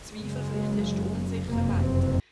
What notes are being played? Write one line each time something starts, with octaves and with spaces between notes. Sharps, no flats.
F#1 F#2 C#3 G#3
F#1 F2 C3 A#3
C4